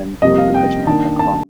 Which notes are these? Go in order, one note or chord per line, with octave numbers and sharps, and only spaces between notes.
F2 C3 G3 A#3 D#5
F5
G5
D#3 A#3 D4 A5
A5